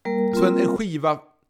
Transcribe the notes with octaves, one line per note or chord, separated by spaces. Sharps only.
G3 A#3 A#4
C4 F4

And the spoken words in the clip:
Så en, en skiva